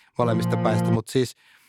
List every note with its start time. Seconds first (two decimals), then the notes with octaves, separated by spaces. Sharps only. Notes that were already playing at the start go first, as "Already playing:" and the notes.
0.22 A#2 F3